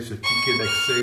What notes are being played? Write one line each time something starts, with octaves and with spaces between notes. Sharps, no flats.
C#6
F6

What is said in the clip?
ce ticket d'accès